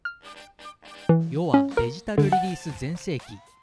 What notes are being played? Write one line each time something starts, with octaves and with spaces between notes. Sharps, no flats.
F6
E3
C#4
A#4
D3
F#5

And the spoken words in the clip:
世はデジタルリリース全盛期。